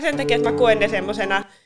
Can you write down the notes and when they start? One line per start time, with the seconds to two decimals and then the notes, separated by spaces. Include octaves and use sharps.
0.13 D3
0.44 F#2
0.72 C#5
0.88 G#3
1.23 C#5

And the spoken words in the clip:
sen takia, että mä koen ne semmoisena